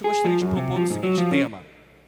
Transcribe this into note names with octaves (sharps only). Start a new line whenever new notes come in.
G#4
F3
F#2
C3
F3
G#2
F#3
F3
C#4